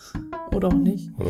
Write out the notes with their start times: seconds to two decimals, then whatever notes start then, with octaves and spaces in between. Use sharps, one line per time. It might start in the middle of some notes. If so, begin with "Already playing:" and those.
0.15 D#4
0.33 E4
0.52 E4
0.71 C#4
0.90 E3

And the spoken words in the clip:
Oder auch nicht. Oder